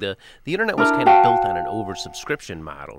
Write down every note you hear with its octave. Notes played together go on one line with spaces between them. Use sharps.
D4 E4 A#4
F#4 F5 G5 A5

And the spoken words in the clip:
The the internet was kind of built on an oversubscription model,